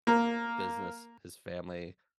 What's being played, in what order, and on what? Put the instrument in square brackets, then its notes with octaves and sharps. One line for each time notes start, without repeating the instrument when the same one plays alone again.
[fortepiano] A#3